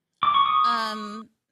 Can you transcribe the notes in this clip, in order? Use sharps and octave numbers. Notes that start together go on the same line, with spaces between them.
D6
C#6
D#6